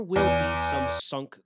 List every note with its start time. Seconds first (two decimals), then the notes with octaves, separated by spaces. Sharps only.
0.16 E2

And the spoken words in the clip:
will be some sunk